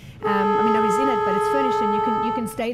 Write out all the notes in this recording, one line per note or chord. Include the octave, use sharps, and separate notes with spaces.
G#4 A4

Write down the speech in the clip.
Um, I mean, nobody's in it, but it's furnished, and you can you can stay